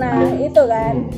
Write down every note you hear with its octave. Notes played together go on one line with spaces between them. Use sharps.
C4 F4 C5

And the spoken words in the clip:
Nah itu kan.